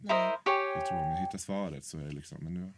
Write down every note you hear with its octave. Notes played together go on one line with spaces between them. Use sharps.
E4 A#4 C5 D#5
G4 C#5 G5 G#5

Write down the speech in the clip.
Nej. För jag tror om jag hittar svaret så är det liksom, men nu